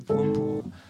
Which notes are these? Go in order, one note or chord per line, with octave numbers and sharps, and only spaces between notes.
G#1 A4
D#3